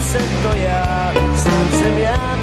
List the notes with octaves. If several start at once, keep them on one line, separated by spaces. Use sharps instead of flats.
B4
F3
D#4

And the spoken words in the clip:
jsem to já, snad jsem já